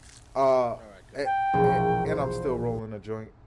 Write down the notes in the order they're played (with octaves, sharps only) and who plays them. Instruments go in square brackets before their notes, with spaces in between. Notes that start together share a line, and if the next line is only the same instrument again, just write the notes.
[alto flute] G5
[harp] E1 A#1
[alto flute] C5